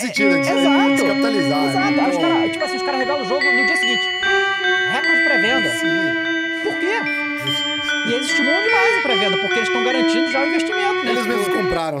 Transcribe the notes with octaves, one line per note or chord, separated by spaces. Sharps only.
C#4 C#7
F#7
A#6
A#6
D4 C#7
E4 F#7
F#4 A#6
A#6
B6
F#7
G4 G6
F#4 G6
E4 B6
F#7
G6
G6
D4 B6
D7
G7
F#6
E4 B6
A#4 D7
G4 G7
F#4 F#6
E4 A#6
E4 C#7
F#4 F#6
F#6
A#6